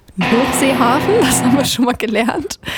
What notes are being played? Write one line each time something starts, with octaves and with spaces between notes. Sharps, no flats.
F2 B2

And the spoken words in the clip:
einen Hochseehafen. Das haben wir schon mal gelernt.